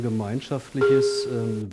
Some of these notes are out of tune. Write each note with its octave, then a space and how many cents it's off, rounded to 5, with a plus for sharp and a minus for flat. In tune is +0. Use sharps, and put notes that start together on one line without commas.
G#4 -30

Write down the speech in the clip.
gemeinschaftliches ähm,